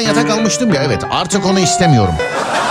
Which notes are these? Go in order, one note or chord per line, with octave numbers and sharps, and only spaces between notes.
D3
A#4
D5
C3
G4
G#5
G3
F#4
F5
F#5
B4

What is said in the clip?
yatak almıştım ya evet artık onu istemiyorum.